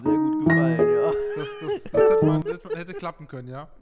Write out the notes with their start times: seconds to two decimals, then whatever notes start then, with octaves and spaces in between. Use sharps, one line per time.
0.06 D#4
0.46 E3 A#6
0.79 G#4
1.94 A4 D5
2.22 D#3